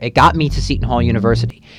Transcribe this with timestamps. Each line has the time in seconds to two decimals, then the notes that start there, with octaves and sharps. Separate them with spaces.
0.17 D#2
0.35 E3
0.48 F#1
0.68 F1
0.82 B1
0.97 F2
1.11 G2
1.30 A#1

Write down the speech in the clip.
It got me to Seton Hall University.